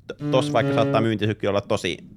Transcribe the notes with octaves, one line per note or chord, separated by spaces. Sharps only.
D3
C#3